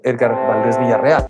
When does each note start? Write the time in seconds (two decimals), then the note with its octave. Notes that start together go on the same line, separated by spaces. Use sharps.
0.19 E2 C3 A3 C4